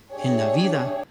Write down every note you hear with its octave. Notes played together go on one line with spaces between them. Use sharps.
D4 G4 G#4 C#5 E5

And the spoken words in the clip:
en la vida